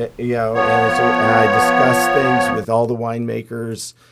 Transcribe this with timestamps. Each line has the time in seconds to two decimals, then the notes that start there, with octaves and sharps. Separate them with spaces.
0.55 F3 B3 C#5